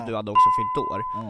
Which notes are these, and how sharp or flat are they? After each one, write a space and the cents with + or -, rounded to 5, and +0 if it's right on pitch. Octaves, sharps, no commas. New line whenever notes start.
B5 +40